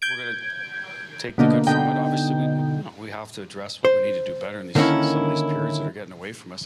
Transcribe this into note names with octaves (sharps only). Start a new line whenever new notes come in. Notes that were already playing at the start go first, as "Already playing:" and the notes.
G6 G#6 D7
B2 D3 A#3 D#4
B2 D3 D#4 G5
C5
D3 D#3 A#3 C4 C#4 E4